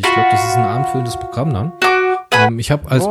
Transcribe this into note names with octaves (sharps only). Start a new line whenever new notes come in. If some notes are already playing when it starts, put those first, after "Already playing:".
F4 F#4 B5
F#4 D6
B4 F#5 G#5 B5